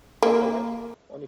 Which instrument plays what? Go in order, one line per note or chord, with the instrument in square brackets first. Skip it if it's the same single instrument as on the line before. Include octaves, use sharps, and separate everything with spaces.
[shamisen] A#3